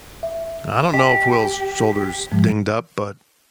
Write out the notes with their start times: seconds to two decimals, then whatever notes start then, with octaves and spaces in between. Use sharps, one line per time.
0.23 E5
0.94 G4 D#5 G#5
2.32 G#2 F3 G#3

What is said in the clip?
I don't know if Will's shoulder's dinged up, but